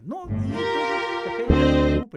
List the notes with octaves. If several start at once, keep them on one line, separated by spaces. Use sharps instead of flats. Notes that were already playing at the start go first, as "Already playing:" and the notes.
G1 A2
F4 G4 A#4
D2 D3 C4 C5 D#5